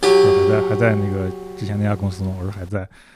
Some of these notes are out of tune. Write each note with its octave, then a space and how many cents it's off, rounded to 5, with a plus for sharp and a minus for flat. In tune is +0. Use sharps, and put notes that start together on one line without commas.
F#3 -5 G4 +5 G#5 -45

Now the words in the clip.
说还在还在那个之前那家公司吗？我说还在。